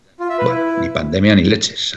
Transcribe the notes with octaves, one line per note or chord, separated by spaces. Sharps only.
F4
E5
B4
E4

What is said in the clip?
bueno, ni pandemia ni leches.